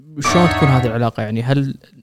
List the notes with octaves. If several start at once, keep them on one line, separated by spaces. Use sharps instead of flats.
E2 G#2 D4 D#4 C#5 E5 F#5 D6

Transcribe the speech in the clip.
شلون تكون هذه العلاقة يعني هل